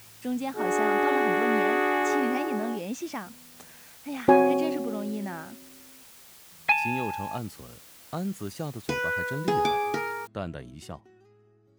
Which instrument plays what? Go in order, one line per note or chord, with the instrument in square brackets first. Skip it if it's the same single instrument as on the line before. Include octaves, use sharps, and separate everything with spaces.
[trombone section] D4 F#4 G#4
[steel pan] C4 F#4 C#5 G#5
[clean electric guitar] G#5 A5
[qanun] B4
G#4
D6
A#4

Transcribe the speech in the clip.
中间好像断了很多年，竟然也能联系上，哎呀，还真是不容易呢。秦佑成暗忖，安子夏的嘴巴还真厉害，淡淡一笑。